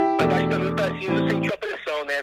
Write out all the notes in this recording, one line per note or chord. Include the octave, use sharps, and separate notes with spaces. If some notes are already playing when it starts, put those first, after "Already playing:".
Already playing: E4 G4
E2 B2 A3 D4
A2 E3 G3 C4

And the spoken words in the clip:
Mas acho que também o Tarcísio sentiu a pressão, né?